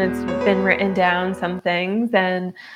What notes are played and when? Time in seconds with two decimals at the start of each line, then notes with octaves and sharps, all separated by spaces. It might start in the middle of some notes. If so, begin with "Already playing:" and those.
Already playing: E2 B2 G#3 F#4
0.28 C#5
0.41 B4